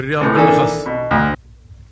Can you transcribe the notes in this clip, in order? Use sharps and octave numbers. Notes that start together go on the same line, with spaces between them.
C#2 A2
D#3 E3 A#3 D4 A4
B2
D2